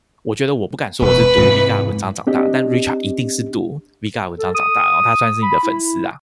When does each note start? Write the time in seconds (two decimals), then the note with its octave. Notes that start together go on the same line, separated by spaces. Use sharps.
1.02 E1 B4
1.38 G#2 C3 E3
2.27 C4 D4 G4 D#5
4.38 A4
4.55 D#6
5.43 B5
5.64 E4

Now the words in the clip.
我觉得我不敢说我是读 Vega 文章长大，但 Richard 一定是读 Vega 文章长大，然后他算是你的粉丝啊。